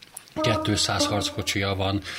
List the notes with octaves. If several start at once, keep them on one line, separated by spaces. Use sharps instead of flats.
D#4
D4